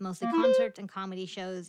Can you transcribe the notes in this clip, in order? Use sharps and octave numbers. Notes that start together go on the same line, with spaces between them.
A#3
E4
C5